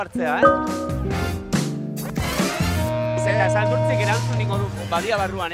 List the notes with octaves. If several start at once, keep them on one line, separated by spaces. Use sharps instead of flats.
B3
D#4 F#4 C#5 D#6
G3 G4
D3 F3 A3
A#2 D#4